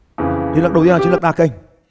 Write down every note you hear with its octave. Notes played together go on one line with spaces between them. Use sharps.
F2 C#3 E3
G4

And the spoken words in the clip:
Chiến lược đầu tiên là chiến lược đa kênh.